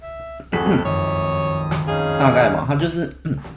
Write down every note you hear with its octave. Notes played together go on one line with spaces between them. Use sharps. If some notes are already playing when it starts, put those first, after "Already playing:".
E5
G#1 F2 F#4 G#4 A4 F#6 B6
F#2 D#3 C#5 D#6
C#4 D#4 G#4 F5